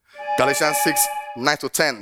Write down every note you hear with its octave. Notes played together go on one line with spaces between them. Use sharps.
D5 G#5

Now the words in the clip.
Galatians 6 9 to 10.